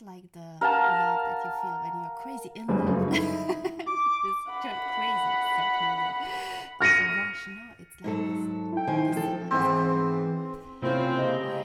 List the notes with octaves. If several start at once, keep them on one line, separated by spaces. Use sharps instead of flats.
A#4 F5 F#5 A5
F#1 F2 G3 G#3 D4 B4
F#2 C#3 A3
D#4 E4
D6
F#5 B5
F6 A#6 C#7 D#7
G#2 F#3 A4
E4 G5
D#3 C5 G#5
F3 A4
G#2 E3 B3 C4
C3 A3 A#3 C4 C#4 E4 F4
C#3 A#3 G4 D#5